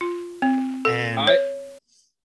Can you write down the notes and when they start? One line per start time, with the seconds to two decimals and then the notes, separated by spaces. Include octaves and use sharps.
0.01 F4
0.42 C4
0.85 A4
1.27 C#5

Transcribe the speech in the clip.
And I